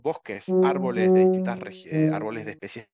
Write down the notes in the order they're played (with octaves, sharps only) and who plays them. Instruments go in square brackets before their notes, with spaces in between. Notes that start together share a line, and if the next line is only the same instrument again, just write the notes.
[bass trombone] F#3
F#3
D#3